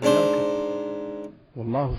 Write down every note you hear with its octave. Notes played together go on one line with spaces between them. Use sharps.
G#2 D4 C5